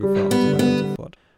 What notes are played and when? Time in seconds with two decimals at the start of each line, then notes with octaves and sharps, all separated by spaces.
0.03 G3
0.31 B3
0.45 D3
0.59 B3